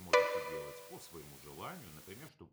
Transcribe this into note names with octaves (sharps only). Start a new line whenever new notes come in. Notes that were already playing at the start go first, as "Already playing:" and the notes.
B4 D5